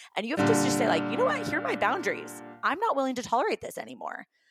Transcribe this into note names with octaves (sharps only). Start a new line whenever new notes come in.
A#2 D3 G3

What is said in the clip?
And you have to just say, like, you know what? Here are my boundaries. I'm not willing to tolerate this anymore.